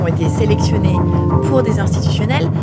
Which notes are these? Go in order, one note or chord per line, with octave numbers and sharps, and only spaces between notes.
F2 D3 F3 D4
D#4
D4 F4
D#4 G4
F2 D3 F3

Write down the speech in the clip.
ont été sélectionnés pour des institutionnels,